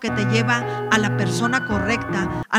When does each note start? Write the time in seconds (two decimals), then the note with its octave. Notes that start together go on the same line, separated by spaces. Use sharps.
0.08 B2
0.62 G#4
0.91 B2
1.21 F3
1.44 F#6
1.71 A1
1.90 C#6
2.09 F3
2.22 B1